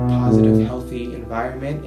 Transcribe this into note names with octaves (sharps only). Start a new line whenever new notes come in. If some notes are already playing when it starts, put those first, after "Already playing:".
Already playing: B2
A2